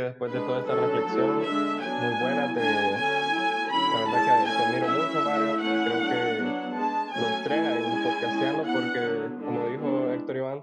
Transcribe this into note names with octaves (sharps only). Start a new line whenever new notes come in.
G#3 D4 B4
D3 F#3 C#4 A4
F#3 A3 E4
D3 G#3 D4 E5
F#3 B3 D4 G#5
F#3 B3 E4
D3 G#3 D4 G#5
D3 F#3 C#4 G#5
F#3 A3 E4
D3 F#3 C#4 E4 B5
G#3 C#4 E4 A5
E3 A3 C#4 E4 G#5
F#3 C#4 E4 E5
D3 A3 E4
E3 A3 C#4 E4 F#5
F#3 A3 D4
F#3 B3 D4
G#3 D4 A5
F#3 A3 C#4 G#5
E3 A3 E4 G#5
G#3 C#4 E4
G#3 C#4 E4
E3 B3 D4 F#5
D3 F#3 B3
D3 G#3 D4
E3 G#3 B3 D4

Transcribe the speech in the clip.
después de toda esta reflexión, muy buena, te, la verdad que te admiro mucho, Mario. Creo que los tres en podcasteando, porque como dijo Héctor Iván,